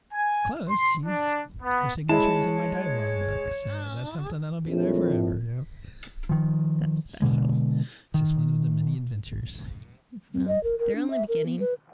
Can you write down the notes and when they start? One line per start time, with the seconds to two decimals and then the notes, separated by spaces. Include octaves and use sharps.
0.13 G#5
0.68 C6
1.06 D4
1.63 B3
2.09 G#3 E4 C#5 A5
4.67 A#1 F2 A2
6.29 D#3 F3
7.22 B2 D3 G#3
8.14 D#3
10.34 C4
10.48 D#5
10.64 A#4
10.79 A#4
10.96 D4
11.11 E5
11.29 A#4
11.46 B3
11.60 B4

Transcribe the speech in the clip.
close. She's her signature is in my dive log book, so that's something that'll be there forever. Yep. That's special. Just one of the many adventures. Well, they're only beginning.